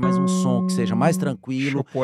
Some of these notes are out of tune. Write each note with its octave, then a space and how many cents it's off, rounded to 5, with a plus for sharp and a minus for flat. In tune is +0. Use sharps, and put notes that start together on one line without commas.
F#3 +0 C6 +45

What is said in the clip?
Mas um som que seja mais tranquilo